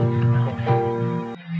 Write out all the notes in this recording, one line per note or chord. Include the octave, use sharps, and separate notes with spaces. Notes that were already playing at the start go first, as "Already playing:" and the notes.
Already playing: A#2 G3 A#3
A#2 G3 A#3 G5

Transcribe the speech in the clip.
mejor.